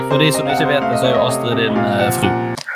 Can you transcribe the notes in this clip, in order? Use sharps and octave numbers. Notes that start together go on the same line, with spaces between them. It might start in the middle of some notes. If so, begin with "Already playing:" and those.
Already playing: C3 A#4
C3 C5
C3 D#5
F5
F#5
C3
C5
A3 F5
D#5
A3 C#5
D#5
C3
C3
D#5
A#2 F5
F3 F#5
A#2 F#5